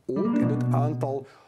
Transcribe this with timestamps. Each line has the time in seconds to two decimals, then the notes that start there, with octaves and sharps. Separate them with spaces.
0.16 G3
0.25 A#3
0.33 D4
0.42 B2